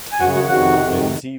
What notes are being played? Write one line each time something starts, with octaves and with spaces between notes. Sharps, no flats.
G#5
F#2 C#3 F#4 F#5
F#4 F#5
F2 C3 D#3 F#4 F#5
F2 C3 D#3
D#3